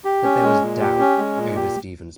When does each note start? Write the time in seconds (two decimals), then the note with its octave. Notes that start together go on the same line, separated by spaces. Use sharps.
0.05 G4
0.24 C#4
0.43 G#3
0.62 A#2
0.81 G4
0.99 C#4
1.18 G#3
1.36 A#2
1.56 G4